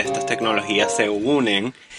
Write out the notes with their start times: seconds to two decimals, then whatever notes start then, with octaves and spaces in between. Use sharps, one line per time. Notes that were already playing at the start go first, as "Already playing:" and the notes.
0.05 C#3 E4 G4
0.42 F3
0.79 C#3 A#4 C#5